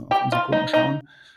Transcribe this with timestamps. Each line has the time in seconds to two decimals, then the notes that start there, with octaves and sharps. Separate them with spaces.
0.11 G4
0.32 F4
0.52 D#4
0.73 D#4